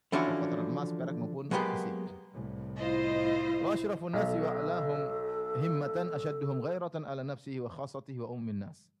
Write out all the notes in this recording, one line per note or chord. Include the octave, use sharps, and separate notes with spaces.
D3 E3 F3 C#4 D4 F#4
F#3 G#3 A#3 B3 G4
C2 A2
E4 F4 C5 D#5
B1 A4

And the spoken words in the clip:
uh, kotoran emas, perak maupun besi. Wa asyrafun nasi wa alahum himmatan asyadduhum ghairatan ala nafsihi wa khasatihi wa ummin nas.